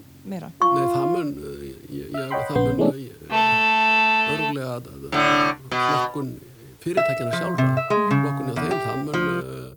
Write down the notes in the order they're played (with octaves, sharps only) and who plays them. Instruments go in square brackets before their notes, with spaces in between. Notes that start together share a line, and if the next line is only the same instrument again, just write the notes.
[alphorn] F4 [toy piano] C#6
[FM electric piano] E5 F6
C#5 D#5 F#5 G5 B5 C6
A#1 B3 C6 G6
E3 G#3 A3 B3 C#4 D4
[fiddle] A3 A4
[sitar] A2 D3
B2
[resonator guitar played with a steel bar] E5
F3
C3
E5
G#3
C#3
E2
G4
F3